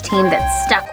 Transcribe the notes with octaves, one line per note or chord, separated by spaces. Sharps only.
C6
C#5
G5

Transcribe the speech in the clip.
team that's stuck